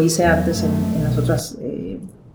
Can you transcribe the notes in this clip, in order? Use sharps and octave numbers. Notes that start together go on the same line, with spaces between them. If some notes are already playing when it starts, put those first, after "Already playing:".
E2 F#3
F#2 A3
B1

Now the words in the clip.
hice antes en, las otras eh,